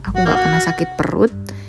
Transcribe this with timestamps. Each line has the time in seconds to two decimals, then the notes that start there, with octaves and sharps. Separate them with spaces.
0.16 F#4
0.26 A#3
0.35 F#4